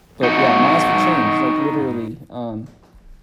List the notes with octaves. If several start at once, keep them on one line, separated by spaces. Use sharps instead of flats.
D#4 F#4